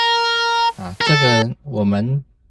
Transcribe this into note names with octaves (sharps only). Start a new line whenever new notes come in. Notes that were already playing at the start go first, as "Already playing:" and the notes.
Already playing: A#4
A#4
A4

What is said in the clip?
啊，这个我们